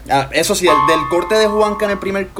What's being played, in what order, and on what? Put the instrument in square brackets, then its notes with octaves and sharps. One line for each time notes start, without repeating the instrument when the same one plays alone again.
[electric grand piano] A5 C6 C#6 D#6